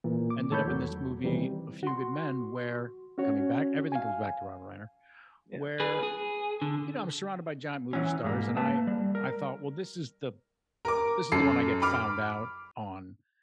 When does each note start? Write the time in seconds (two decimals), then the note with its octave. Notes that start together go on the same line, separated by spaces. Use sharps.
0.04 A#2 E3
0.30 D6
0.50 A2 D#3 A4 C#5 B5 G6
0.65 E2 F#3
1.24 C3 D#3 E3 G3
1.83 F#4 C6
3.18 C#4 F#4 C#5
3.92 F5 G#5
5.80 G#4 B4
6.03 G#4
6.62 D3
7.93 E3 F#3 C#4
8.24 G#2 G3 A#3
8.57 A3 A#3 B4 A5
8.87 G3
9.15 A#4
10.85 A#4 D6
11.32 F#2 A4 C7
11.82 B5 D6 F6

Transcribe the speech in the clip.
ended up in this movie, A Few Good Men, where coming back, everything comes back to Robert Reiner, Yeah. where you know I'm surrounded by giant movie stars, and I I thought, well, this is the this is the one I get found out on.